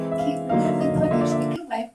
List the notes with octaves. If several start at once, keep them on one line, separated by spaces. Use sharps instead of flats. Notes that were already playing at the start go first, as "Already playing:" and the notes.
Already playing: E3 G#3 C4 E4
E5
F5
D3 F#3 A#3 D#4 F5
E5
D#5
D#5
D3 F3 A#3 E5
D5
E5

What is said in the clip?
כי הוא לא מתרגש מכלום.